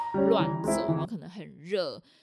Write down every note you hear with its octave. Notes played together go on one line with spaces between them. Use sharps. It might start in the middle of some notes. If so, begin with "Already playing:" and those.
Already playing: A#5
G3 C#4
E3
G#3 C4 E4
E3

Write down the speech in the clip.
乱走，然后可能很热，